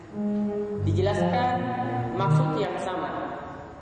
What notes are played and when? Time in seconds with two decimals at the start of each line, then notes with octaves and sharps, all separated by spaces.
0.14 G#3
0.77 G1
1.14 F3
1.49 A#2
1.78 A#2
2.23 D#3